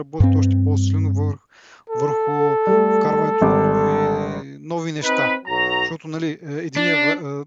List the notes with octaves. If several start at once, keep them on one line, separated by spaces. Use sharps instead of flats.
G2 C4
A4
G3 A3
G#1 G3 D6
C4 D#4 B4
B1 F#3 A#5
D4